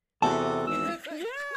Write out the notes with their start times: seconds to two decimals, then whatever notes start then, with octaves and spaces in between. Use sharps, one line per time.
0.22 E2 C3 F#4 A4 A5 D6
0.67 G#1 E6